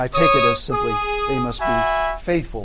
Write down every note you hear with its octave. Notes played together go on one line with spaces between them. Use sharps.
C#5 D#6
G#4 D#6
F#4 E5 G#5 B5